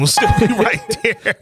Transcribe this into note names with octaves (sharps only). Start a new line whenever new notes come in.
G#5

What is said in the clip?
will still be right there.